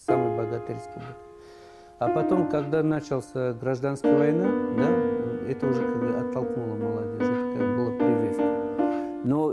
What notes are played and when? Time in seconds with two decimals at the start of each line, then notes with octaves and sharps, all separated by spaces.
0.08 F4 G#4
2.06 F4
2.19 D#4
2.32 D4 F4
4.04 A#3 D4
4.44 B3
4.78 B3
4.84 A#3
5.62 B3
5.72 A#3
5.80 B3
6.01 B3
6.42 A#3
6.81 A#3
7.20 B3
7.60 B3
7.99 A#3 D4
8.39 A#3 D4
8.79 D4 F4